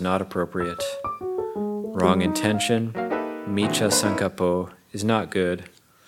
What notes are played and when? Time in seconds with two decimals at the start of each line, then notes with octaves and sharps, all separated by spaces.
0.60 E6
0.79 C#5
1.04 D6
1.21 F#4
1.38 A4
1.55 G#3
1.84 A3
2.04 G3
2.26 D#4
2.54 F5
2.95 F#3 A#3 F5
3.10 A#3 D#4 G4 A4 B4 E5
3.61 A#2 D3 E3 C4 F#4 G#4
3.89 A#3 D4 B4 C5
4.04 B3 C#4 D#4 E4 A#4 B4